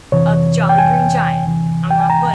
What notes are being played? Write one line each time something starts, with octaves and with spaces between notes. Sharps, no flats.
F2 C3 E3 C#5
G5
G#5
E2 C3 E3
G5
G#5
A#5